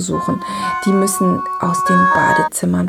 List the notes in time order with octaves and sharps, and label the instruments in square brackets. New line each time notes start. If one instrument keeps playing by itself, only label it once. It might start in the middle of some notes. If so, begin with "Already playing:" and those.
[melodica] F4
F4
F#5
F#4
F#4
F#4
F#4
C#5
D#4